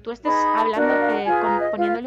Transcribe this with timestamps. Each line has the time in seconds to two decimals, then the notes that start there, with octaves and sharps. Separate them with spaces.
0.24 D#4 G#4 B4 B5
0.75 D4 F#4 A#4 D5
0.87 D#5
1.00 F5
1.13 F#5
1.25 F4 G#4 B4 G#5
1.42 A#5
1.59 D#5
1.76 F4 B4 F5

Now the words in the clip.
tú estés hablando, eh, poniéndole